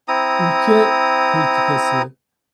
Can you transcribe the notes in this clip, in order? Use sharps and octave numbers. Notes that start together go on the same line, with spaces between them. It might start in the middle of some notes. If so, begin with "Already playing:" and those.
C4 E4 A#5 D#6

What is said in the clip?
ülke politikası,